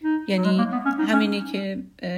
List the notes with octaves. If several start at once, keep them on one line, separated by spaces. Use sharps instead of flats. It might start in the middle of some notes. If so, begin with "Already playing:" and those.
D#4
F#3
G#3
A#3
B3
C#4
D#4
C#4